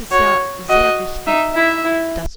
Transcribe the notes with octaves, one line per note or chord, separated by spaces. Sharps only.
F#4 C#5
F#4 D#5
D#4 E5
E4 E5
E4